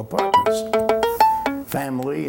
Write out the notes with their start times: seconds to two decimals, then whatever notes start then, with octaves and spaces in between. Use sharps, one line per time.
0.19 G3
0.34 B5
0.46 A3
0.73 A3
0.89 A3
1.03 A#4
1.20 A5
1.46 C#4